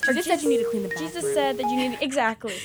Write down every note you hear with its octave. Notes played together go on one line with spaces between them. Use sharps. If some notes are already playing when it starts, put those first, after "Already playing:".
G#6
A#4
A#6
G#4
G#5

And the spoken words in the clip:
this. Jesus said you need to clean the bathroom. Jesus said that you need exactly.